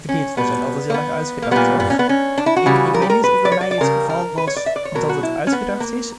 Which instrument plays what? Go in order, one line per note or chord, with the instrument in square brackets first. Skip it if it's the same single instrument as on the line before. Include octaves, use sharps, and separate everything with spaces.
[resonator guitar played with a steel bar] C#4
B2 G3 B3
A#3
B3
A#3
A#2 G3 B3
B3
C#4
B3
C#4
D4
E4
F#4
C#3 E3 G3
A#4
G4
A#4
B4
D5
C#5
D5
D5
C#3 G3 A#4
A#4
B4
C#5
D5
E5
D5
C#5
B2 F#3 A#4
F#4
E4
C#4
B3
A#3